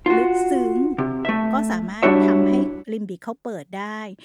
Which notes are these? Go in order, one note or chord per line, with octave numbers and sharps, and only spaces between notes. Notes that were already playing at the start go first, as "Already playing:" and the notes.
F4 F#4
C3
A3 E5
G3 D4 E4 F#4 C#5 E5